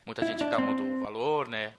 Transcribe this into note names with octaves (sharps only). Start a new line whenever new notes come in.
E4
D4
C4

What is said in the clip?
Muita gente reclamou do valor, né?